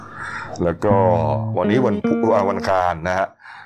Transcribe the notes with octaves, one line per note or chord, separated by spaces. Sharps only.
A2
G#3
A#3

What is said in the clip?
แล้วก็วันนี้วันพุอ่าวันอังคารนะฮะ